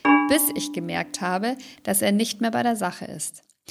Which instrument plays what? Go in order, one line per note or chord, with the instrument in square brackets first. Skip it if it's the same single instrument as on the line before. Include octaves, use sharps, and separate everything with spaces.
[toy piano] D4 G#4 B5